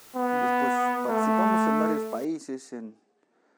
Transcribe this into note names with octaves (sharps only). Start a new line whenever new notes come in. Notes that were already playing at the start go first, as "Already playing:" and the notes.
B3
A3